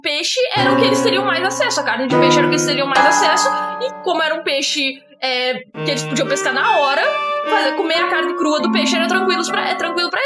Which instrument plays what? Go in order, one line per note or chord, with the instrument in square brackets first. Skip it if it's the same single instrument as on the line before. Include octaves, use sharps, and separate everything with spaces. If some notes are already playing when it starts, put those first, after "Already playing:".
[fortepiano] B2 C4 C#4
D#3 F3 B3 B4 D#5
[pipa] D3 F#3 G3 G#4
[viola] D#3
G4
A5
D5
D#4
[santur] F4 C#5
[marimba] A3 A#3 C4
[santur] F#4 E5 [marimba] F6
[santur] D5 E5 G5
C5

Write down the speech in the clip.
peixe era o que eles teriam mais acesso, a carne de peixe era o que eles teriam mais acesso, e como era um peixe é, que eles podiam pescar na hora, fazer, comer a carne crua do peixe era tranquilo pra, é tranquilo para